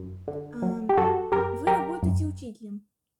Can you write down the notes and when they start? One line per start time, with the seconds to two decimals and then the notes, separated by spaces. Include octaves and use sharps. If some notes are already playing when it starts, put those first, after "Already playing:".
Already playing: F#2
0.28 D3
0.62 F#3
0.89 G4
0.97 F#2 F#4 A4
1.32 F#2 G4 A#4
1.67 F#3 G4 A#4
2.03 F#2